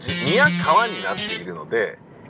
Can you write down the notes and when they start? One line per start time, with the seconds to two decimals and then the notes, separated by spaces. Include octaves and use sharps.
0.09 F3
0.27 F#3
0.45 F3
0.63 F#3
1.17 G#3
1.28 A3